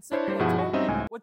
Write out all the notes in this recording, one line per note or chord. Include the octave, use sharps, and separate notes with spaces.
D4 E4 C5 C#5
G3 D4 C5
G2 B2 F3 E4 G#4 F#5
F#4
G3 C4 C#4 D#4 D#5 E5
C#2 A2 G#5